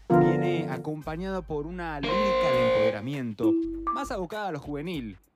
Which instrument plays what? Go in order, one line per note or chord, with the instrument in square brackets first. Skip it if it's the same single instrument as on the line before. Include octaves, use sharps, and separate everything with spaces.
[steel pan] D3 F3 B3 F4 A#4
[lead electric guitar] A#3 C5
[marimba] E4
D6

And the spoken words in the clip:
viene acompañado por una lírica de empoderamiento más abocada a lo juvenil,